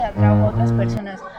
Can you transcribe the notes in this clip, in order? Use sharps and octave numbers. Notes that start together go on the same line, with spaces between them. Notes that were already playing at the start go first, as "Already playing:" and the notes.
G#2
A#2